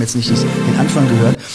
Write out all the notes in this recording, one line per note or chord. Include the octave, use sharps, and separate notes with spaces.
C3 E3 G3 A#3 A4 C5